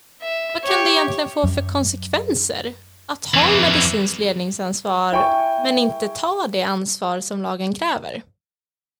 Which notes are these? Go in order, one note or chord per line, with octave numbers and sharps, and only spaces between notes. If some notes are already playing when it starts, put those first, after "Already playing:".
E5
G4 C#5
F#2
F2 E3
E4 G5 G#5 C#6